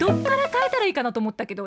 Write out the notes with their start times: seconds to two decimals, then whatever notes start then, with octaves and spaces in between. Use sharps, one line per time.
0.08 A2 G#3 B3 E4 D#5
0.25 C#5
0.45 E5
0.62 F#5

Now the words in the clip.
どっから変えたらいいかなと思ったけど、い。